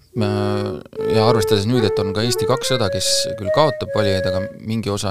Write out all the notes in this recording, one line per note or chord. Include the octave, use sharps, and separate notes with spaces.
F#4
A4
F#4
A4
F#4
A4
A#4
C5
C#5
C#5
D#5
C#5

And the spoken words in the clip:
ja arvestades nüüd, et on ka Eesti kakssada, kes küll kaotab valijaid, aga mingi osa